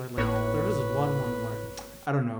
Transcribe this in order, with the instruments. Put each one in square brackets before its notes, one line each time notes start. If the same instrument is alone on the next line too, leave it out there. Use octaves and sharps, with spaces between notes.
[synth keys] G#1 A#3 F#6 [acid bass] A2 [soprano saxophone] B4 [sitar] C#5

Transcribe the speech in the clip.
I like there was one one where I don't know.